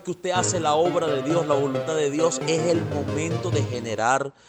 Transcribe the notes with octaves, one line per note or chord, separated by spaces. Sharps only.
A#2
G#2
D3
C3
D3
C3
C3
C3
D3
A#2
G#2
G2
G#2
A#2
G#2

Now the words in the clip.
que usted hace la obra de Dios, la voluntad de Dios, es el momento de generar